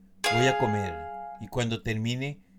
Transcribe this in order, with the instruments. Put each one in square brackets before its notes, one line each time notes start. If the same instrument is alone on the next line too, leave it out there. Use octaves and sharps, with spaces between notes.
[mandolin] G#4 F5